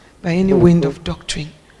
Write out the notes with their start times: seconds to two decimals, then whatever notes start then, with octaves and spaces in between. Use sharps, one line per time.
0.51 C#3
0.58 A#2
0.81 C#3